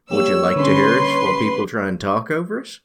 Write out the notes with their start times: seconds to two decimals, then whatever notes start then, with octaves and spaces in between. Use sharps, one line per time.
0.11 G3 A#3 G4 C#5 E6
0.56 D3 C#4 B4 C6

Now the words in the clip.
Would you like to hear it while people try and talk over it?